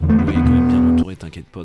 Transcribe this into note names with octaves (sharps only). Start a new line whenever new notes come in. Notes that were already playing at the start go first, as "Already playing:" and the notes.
Already playing: E2 D3
A3
B3
D4
B3
E2 B2